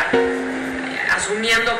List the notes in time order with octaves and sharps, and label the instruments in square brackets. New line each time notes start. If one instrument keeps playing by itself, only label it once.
[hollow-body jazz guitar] C4 F#4 A#4 F#5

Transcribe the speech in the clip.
eh, asumiendo